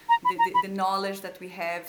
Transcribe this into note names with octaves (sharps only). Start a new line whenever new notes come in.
A#5
B5
A#5
B5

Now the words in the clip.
the, the, the, knowledge that we have.